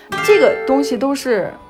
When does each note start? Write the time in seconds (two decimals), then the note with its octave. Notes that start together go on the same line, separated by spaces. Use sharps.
0.12 G4
0.18 F5
0.23 A5
0.29 A4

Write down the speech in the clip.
这个东西都是